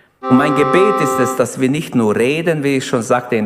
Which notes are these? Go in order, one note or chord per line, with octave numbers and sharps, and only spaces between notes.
C4 G4